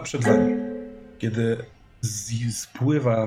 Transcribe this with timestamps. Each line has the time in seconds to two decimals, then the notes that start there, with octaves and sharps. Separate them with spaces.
0.25 G#3 B3 G#4 A4 C5 C#5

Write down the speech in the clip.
przed wami. Kiedy z, spływa